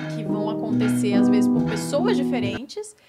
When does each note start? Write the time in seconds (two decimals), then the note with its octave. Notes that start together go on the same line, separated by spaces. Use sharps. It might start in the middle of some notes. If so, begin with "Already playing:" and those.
Already playing: D#3
0.26 G3 D#4
0.69 B2
1.12 G3 B3 D#4 G4
1.55 E3
1.98 B3 F#4
2.41 A2